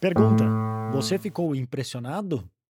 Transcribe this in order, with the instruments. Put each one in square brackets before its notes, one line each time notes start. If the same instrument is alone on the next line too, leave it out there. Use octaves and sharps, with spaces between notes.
[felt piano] A2